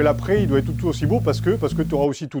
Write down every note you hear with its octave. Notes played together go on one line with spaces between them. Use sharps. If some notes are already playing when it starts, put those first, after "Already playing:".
Already playing: C2 A#2 A#3
C2 A#2 G3 A#3
A1 A2 E3
A1 A2 E3